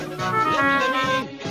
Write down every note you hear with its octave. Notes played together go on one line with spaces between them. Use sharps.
F#3
A4
D#4
C#4
C5
C4
C5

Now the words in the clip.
למי למי